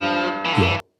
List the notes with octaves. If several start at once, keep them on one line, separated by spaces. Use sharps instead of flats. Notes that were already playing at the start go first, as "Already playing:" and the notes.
Already playing: G2 F3
E3
D3
E3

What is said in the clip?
ja